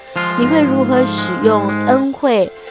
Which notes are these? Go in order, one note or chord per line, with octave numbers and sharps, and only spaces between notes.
F3 G#3 F4
G#2
G#2
F3
G#3
G#2
G#3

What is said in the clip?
你会如何使用恩惠